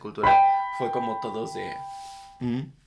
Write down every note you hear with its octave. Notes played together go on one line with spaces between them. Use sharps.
G5 B5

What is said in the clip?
Cultura, fue como todos de. "Mm".